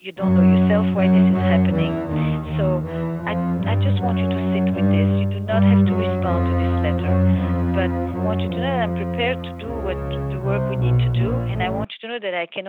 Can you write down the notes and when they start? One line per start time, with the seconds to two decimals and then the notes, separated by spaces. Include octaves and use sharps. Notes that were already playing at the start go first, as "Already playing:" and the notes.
0.19 F#2 F#3
0.94 F#2 F#3
1.32 F#2 F#3
1.69 E2 E3
2.07 D#2 D#3
2.45 D#2 D#3
2.83 E2 E3
3.22 F2 F3
3.58 G2 G3
3.97 F#2 F#3
4.72 G2 G3
5.48 G2 G3
5.85 F#2 F#3
6.24 F2 F3
6.99 F#2 F#3
7.37 F2 F3
8.12 F#2 F#3
8.50 F2 F3
9.64 C#2 C#3
10.39 C2 C3
10.77 B1 B2
11.15 A#1 A#2
11.52 A1 A2